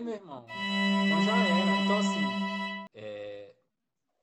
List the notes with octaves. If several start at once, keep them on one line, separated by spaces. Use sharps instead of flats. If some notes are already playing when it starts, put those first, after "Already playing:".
G3 E5 B5